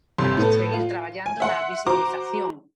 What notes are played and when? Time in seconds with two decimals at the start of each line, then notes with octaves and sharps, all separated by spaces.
0.18 G1 C3 C6
0.37 A2 B3 A4
0.73 F4
1.26 G#5
1.40 E5 F#5 C6
1.87 F#4 C5 A#5 D6